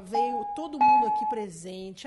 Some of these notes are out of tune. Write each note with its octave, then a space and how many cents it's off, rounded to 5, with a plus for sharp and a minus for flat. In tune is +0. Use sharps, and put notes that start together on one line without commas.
G#5 -20
G#5 +45